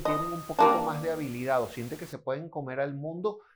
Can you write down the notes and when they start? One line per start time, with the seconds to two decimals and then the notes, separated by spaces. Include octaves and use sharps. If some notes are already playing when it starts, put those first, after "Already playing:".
0.05 D#5
0.59 G3 A#3 D4